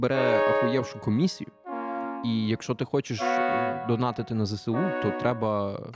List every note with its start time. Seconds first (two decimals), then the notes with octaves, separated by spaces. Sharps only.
0.14 D#4 G#4 C#5
1.67 A#3 C#4 F4
3.19 B3 F#4 C#5 F5
4.72 B3 D#4 F#4 C#5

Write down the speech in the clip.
бере ахуєвшу комісію. І якщо ти хочеш е, донатити на ЗСУ, то треба.